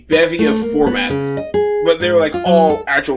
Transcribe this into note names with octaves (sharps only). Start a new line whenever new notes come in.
B4
A3
A#3
B3
C#3
D#5
G#4
G#2
F4
F#3
A4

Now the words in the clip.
bevy of formats, but they were like all actual